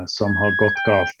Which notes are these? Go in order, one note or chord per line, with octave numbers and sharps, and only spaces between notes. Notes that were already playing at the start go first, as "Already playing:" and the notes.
G#6
G5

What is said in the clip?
som har gått galt.